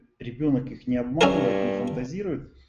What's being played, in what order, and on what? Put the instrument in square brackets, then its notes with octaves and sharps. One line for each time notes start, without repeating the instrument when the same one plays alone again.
[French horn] G2 [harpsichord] C#4 E4 A#4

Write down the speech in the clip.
ребенок их не обманывает, не фантазирует,